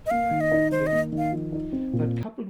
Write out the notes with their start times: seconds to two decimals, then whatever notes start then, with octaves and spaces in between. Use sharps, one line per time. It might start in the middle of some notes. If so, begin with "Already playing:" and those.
0.06 D#5
0.11 A#3 F5
0.31 D#3
0.41 D#5
0.52 D#4
0.71 D#3 C5
0.87 D#5
0.92 A#3
1.12 D#3
1.18 F5
1.32 F3
1.52 D#4
1.72 C4
1.93 A#2